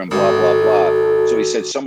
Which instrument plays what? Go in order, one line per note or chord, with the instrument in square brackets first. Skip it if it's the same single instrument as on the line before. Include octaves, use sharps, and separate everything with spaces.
[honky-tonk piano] G#1 [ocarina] F#4 [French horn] A4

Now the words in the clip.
and blah blah blah. So he said some